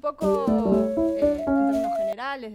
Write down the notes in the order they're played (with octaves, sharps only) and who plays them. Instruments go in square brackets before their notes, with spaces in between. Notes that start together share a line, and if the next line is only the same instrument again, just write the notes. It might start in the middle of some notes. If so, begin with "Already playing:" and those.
[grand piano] G3 [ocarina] G4
[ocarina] A#4
[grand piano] A3 [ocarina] D5
[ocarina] A#4
[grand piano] G3
[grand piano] A3 [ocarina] C#5
[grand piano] E4
[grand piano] D4 [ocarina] D5
[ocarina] E5
[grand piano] C#4
[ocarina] F5
E5
F5
E5